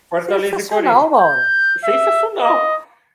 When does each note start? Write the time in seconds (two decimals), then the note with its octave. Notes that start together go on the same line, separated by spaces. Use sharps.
1.21 G6
1.84 E5
2.42 D#5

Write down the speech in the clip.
Fortaleza Sensacional, e Corinthians. Mauro. Sensacional.